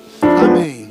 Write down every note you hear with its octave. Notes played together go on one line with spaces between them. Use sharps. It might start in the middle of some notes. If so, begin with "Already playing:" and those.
F2 D4
F3 G#3 B3 D4